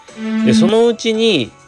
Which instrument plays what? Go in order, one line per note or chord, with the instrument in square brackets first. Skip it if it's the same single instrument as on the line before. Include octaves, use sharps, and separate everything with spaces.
[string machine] A3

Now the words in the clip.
でそのうちに